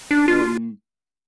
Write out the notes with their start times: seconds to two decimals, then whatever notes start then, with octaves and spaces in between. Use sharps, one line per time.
0.11 D4
0.28 F4